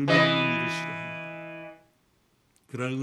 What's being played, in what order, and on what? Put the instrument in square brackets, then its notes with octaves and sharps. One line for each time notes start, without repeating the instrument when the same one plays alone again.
[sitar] E3 D#5